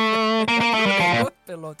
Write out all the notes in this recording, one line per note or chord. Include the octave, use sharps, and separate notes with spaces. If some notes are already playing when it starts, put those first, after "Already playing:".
Already playing: A3
A#3
A#3
A3
G3
F3
A#2